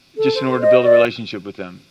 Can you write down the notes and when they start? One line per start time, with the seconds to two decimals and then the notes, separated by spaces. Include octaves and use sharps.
0.17 A4
0.35 C5
0.61 D#5
0.84 D5